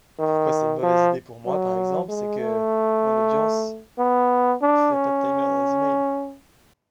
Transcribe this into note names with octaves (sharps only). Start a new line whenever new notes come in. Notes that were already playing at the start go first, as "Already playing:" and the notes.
D#3
F3
F#3
G#3
A3
B3
D4
C#4